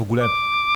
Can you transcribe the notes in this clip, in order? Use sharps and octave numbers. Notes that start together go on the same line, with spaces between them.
D6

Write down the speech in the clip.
ogóle E,